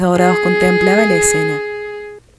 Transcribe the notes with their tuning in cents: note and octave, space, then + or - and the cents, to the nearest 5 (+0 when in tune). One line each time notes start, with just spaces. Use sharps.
G#4 +10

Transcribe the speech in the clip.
dorados contemplaba la escena.